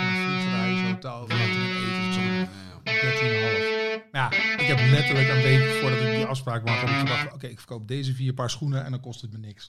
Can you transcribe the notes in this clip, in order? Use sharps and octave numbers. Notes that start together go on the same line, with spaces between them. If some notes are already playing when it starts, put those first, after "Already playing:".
Already playing: F#3
E3
F#3
A3
G3
A3
B3
A3
B3
A3
B2
C#3
D3